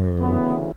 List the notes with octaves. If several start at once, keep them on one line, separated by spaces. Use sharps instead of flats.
D2 C#3 E3 B3